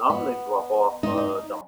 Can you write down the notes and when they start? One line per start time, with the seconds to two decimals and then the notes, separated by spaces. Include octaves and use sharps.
0.10 B3
1.03 D#4
1.17 D#4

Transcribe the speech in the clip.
homme, il doit avoir dans